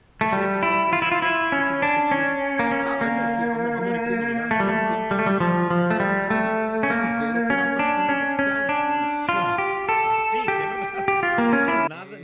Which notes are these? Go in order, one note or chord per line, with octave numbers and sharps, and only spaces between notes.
A3
G3
E4
F4
E4
F4
E4
C#4
D4
C#4
A#3
C#4
A#3
A3
G3
A3
G3
A3
G3
F3
F3
A3
G3
A3
C#4
A#3
C#4
D4
C#4
C#4
D4
F4
G4
A4
G4
G4
F4
A#3
C#4
E4